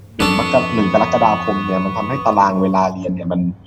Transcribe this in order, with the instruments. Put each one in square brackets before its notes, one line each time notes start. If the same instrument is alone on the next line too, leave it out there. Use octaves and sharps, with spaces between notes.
[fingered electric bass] F2 [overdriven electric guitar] B3 [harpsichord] D4 A4 [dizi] C#6